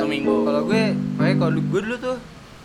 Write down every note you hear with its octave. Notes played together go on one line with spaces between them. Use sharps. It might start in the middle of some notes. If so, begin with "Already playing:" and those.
Already playing: A#3 D#4 G#4 C5
A#3 D#4 G#4 C5
D3 G3 B3
D3 G3 B3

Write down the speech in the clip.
Sabtu Minggu. Kalau gue, makanya kalau gue dulu tuh